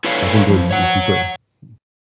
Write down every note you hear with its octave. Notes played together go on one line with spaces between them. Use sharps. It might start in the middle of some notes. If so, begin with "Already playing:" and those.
E4 A4 B4 C#5 F5
F3
C#5 F#5